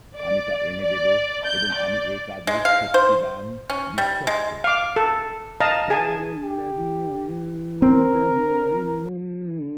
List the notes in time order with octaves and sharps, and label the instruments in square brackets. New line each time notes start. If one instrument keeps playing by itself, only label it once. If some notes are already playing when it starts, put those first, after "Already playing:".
[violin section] D5
D5
G6
D5
[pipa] G#3
F5
C5
C#4
G3
G#3
[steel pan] F5 D6
A4
D#5 F5 A5 A#5
G#4 G#5 A5
[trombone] G4
[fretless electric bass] C4 [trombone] A#4